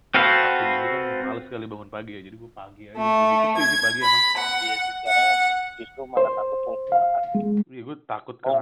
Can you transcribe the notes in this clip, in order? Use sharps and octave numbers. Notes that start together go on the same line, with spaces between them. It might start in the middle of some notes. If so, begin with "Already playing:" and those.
C4 F#4 A4 B4 F5
A3
G#6
B5
F#5
F#5
C5
F5
G#3